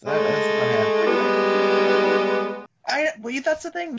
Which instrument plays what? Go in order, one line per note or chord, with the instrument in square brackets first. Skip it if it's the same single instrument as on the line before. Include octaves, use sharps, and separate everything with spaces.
[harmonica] G#3 A3
G3 G#3 B3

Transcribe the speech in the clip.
That, that's not happening. Well, he's not gonna kill Jaime either. I well, that's the thing.